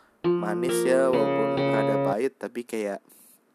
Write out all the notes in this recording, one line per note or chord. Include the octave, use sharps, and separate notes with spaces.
F3
A#3
C#3
C#3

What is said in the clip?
manis ya walaupun rada pahit tapi kayak